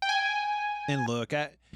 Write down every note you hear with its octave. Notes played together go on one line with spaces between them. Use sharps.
G5
G#5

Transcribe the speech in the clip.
And look, I,